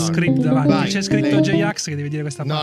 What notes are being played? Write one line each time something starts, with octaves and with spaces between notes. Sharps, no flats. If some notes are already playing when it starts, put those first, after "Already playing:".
Already playing: E3
C#3 C4
B3
C4
D4
G3 C#4
C#3 D#4
D4
D#4
E3 E4